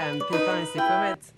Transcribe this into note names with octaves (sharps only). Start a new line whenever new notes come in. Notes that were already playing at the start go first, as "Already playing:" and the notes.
Already playing: B4
D#4 B4
E4 G5